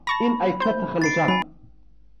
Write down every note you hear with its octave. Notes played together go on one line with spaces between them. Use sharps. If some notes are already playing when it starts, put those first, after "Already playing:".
A5 B5 C#6 A#6
C5 G6
A6 C7 D7
F#3 G#5 B5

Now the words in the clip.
in ay ka takhallusaan